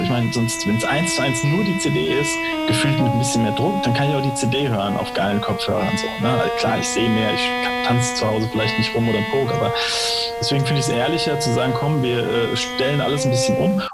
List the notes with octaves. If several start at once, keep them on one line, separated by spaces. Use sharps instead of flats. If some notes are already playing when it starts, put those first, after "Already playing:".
Already playing: F4
E4
E4
D#4
C#4
B3
A#3
A3
A#3
B3
A3
A3
A#3
A#3
B3
C4